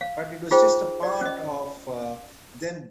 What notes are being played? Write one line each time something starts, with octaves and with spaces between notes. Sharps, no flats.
F5
D#4 F4 G#4 C5 G5
D5
C#4 D#5